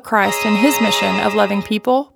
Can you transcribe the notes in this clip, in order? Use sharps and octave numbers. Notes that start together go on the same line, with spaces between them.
G#4 C#5 D#5 A#5 D#6 E6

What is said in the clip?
Christ in his mission of loving people,